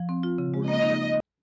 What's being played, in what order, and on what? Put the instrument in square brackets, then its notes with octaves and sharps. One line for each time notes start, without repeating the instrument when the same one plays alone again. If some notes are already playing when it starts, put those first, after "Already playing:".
Already playing: [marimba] F3
C4
F4
C#3
G#3
[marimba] A#3 [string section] D#5
[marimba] D#4